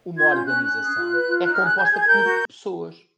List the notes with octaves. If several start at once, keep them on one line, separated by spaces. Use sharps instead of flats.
F4 G#6
C#4 G6
C#4 F#6
C#4 F#6
G#4
F4
B4
F4
D#4 F#6
F6
G#4
F#6
G#4 G6
G#6
G#4 G6
G#6
A#4 G6
F#4